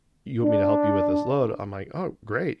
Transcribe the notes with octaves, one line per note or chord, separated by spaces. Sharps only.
D4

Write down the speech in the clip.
you want me to help you with this load?" I'm like, "Oh, great.